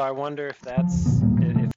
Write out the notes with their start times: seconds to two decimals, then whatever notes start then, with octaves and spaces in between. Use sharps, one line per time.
0.77 F3
0.92 F1 C#2
1.06 G1 A#2 D3 B3
1.21 D2 A2 G3 A#3
1.39 E3
1.54 C3 A3